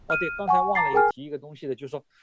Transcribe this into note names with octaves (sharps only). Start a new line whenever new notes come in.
F6 D#7
F#5 G#5 C#6
A5 A#5 D6 A6 C7
G#4 A#4 G5 G#5 F6